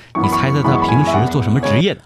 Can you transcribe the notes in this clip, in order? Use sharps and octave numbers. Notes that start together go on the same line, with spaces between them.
F#2 E3 B3 C#6
B5
C#6
F#2 E3 G#3 B3 B5
C#6
B5
G#5
E5
E2 E3 B3 F#5
C#3 G#3 C#5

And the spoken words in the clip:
你猜猜他平时做什么职业的？